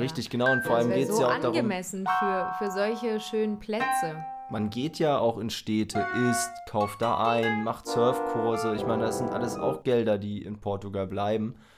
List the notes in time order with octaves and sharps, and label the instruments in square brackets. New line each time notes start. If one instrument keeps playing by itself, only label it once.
[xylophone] G6
[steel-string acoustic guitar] E3 A#4
[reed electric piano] F#5 A#5 C6 C#6 E6 G6
[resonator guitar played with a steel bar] C4 G5
[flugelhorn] F#4 [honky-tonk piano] F5
[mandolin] C#6
B5
A4
G#4
[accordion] B3 D4 F4 A#4
A4 F5 D6 F6
F2 G#2 C3 G3 B3 E4
D#2 D#3 G3 D#6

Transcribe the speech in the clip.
Richtig, genau. Und vor das allem geht es so ja auch darum. angemessen für, für solche schönen Plätze man geht ja auch in Städte, isst, kauft da ein, macht Surfkurse. Ich meine, das sind alles auch Gelder, die in Portugal bleiben.